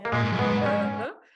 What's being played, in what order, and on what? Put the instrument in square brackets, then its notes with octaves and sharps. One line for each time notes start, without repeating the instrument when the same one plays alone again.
[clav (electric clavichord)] A#3
[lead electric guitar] A#2 [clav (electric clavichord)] G#3
[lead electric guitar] G#2
F#2
[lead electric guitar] G#2 [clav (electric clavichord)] B3
[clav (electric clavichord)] C#4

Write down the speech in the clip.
Ja. Äh, ne?